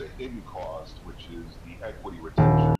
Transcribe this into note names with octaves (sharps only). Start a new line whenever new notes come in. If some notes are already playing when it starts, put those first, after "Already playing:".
D#1